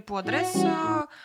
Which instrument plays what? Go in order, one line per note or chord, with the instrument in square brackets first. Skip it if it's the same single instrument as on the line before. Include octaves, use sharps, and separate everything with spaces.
[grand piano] A2 [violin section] F#4
[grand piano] E3 G3 C#4 [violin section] F#4
[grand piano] A2